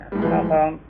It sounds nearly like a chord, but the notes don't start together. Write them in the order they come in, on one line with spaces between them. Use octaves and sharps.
G3 A2 G#3 E3 F3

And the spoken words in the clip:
นอกครอง